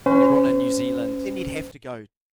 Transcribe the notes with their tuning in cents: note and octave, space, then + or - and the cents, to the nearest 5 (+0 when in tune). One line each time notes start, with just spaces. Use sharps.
C#4 +0 C5 -40